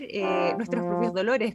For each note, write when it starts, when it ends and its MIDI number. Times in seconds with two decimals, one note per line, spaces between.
0.21 0.53 53
0.21 0.53 62
0.21 0.53 64
0.21 0.53 65
0.21 0.53 67
0.68 1.07 53